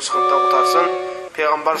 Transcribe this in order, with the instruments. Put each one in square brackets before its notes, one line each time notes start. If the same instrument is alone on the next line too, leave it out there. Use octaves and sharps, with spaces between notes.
[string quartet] F#4 C#5 D5 [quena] D6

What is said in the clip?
sıxıntıdan qutarsın. Peyğəmbər